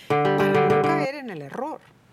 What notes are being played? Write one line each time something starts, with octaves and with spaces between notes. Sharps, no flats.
D3
G3
G3
D3
D3
D3